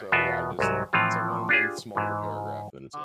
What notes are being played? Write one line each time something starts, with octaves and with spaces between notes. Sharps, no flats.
E2 B2 B3 F4 A#4 E5
C2 G#2 F#3
A2 E3 F3 C4 F4
D4 F4 G4 G#4
G#2 E3